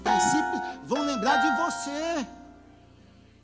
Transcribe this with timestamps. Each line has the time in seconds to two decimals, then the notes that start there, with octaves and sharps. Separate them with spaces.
0.06 F4 F#5 G#5 A#5
0.95 E5
1.27 F5 G5 A#5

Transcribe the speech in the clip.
princípios, vão lembrar de você.